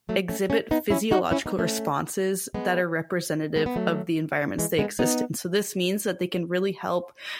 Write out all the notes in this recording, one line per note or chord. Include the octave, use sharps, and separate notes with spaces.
F#3 A3
A3 C#4
A3 C#4
B3 D#4
C#4 E4
D#4 F#4
C#4 E4
B3 D#4
A3 C#4
G#3 B3
G#3 B3
B3
F#3 A3
E3 G#3
G#3 B3
B3 D#4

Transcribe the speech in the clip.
exhibit physiological responses that are representative of the environments they exist in. So this means that they can really help